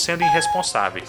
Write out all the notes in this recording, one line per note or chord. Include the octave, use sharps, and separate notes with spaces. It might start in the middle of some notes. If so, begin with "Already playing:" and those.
G#5